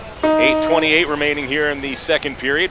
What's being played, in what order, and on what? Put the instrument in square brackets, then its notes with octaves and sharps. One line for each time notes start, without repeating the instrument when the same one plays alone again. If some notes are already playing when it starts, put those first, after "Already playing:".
[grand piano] D#4